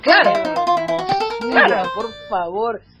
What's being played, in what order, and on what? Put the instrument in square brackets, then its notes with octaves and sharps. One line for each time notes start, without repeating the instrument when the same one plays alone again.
[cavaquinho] E4
F4
E4
D#4
F4
F4
E4
E4
F#4
G4
A4
A#4
A#4
A#4
B4
C5
D5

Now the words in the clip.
Claro. Qué hermosura, Claro. por favor.